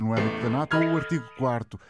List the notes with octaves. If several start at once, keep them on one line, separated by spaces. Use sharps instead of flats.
A1 E2 A2 A3 C7
A4 D#5 B5 D#6 F6 G#6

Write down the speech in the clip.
no âmbito da NATO ou o artigo 4